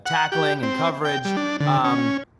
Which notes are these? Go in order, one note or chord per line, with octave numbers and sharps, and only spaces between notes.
F#5
G4
C4
G5
G3
D4
D3
C#4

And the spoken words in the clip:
tackling and coverage. Um,